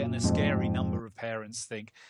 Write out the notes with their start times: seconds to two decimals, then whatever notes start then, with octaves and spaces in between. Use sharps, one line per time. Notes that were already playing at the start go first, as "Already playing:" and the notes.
Already playing: F#2 A#2
0.24 F2 G#2